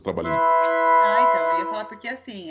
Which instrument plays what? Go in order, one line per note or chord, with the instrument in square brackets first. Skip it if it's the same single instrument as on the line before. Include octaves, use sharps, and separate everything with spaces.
[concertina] E4 B4 E5 C6